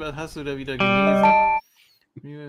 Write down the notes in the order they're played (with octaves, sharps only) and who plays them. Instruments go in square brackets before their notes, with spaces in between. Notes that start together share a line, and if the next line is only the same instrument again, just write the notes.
[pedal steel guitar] G3
[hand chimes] D#5
A5 D7